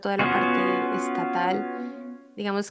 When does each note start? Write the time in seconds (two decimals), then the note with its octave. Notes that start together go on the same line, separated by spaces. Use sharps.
0.19 B3 C#4 F4 F#4